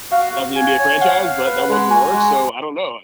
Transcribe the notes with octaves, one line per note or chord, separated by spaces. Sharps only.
F#4 F5
F#4
G#5
C#5
F5 F#5
F5
B4
G#3
F#4 G#5
G#3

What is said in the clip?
as an NBA franchise, but that wouldn't work. So I don't know.